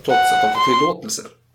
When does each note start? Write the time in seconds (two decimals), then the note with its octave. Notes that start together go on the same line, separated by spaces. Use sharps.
0.10 F#5
0.58 C6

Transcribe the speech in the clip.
trots att de får tillåtelse.